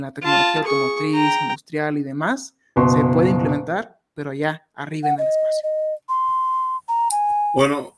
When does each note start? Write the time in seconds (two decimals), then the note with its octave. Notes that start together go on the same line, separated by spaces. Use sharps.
0.22 F4 A5
0.65 G#4 C#6
1.15 G5 A#5
2.76 F#1 B2 C6
5.03 F#5
5.18 D#5
5.63 D#5
6.09 C6
6.88 A#5
7.11 G#5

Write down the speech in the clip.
la tecnología automotriz, industrial y demás se pueda implementar pero ya arriba en el espacio. Bueno,